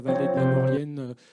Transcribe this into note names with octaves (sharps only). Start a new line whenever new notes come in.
F3 C4 C#5
C3 C5